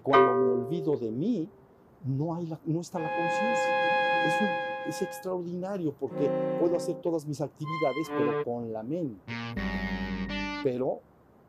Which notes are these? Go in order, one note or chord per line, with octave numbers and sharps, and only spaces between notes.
F4 G4 A4 C#5 F5
C5 G#5
D#3 F#3 C4
C6
D3
A#2
G#1 F#2 G3 A#6
D4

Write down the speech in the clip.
cuando me olvido de mí, no está la conciencia. Es, es extraordinario porque puedo hacer todas mis actividades, pero con la mente. Pero